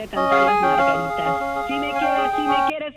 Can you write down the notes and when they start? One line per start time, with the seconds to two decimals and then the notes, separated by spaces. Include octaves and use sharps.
0.16 C#4 D#5
0.31 G#4 F5
0.47 G#4 G#5
0.62 C#4 G5
0.78 C#4 F5
0.94 G#4
1.09 G#4
1.25 C#4
1.40 C#4
1.56 G#4
1.70 G#4
1.86 C#4
1.95 G#5
2.01 C#4 G5
2.17 G#4
2.33 G#4
2.48 C#4